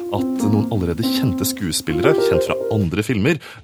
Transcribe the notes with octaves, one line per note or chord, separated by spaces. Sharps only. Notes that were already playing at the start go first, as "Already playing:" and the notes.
Already playing: F4
C4
A#3
C4
F4
G4
A#4
C5
C5
A#4